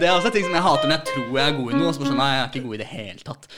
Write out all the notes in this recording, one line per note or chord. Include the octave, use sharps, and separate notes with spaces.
C5
C5
D#5
C5
A#4
C#4
C#4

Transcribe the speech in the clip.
Det er også ting som jeg hater når jeg tror jeg er god i noe, og så bare sånn Nei, jeg er ikke god i det hele tatt.